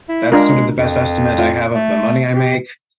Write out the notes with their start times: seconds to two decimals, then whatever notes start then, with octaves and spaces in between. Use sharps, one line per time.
0.09 E4
0.32 G#3 D4 F4 A#4
0.78 F2
1.38 F4
1.74 A3
2.35 G4